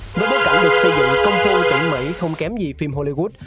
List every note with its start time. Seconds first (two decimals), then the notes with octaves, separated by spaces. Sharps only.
0.12 G#4 B4 F5 C6 F6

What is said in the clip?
Với bối cảnh được xây dựng công phu tỉ mỉ không kém gì phim Hollywood,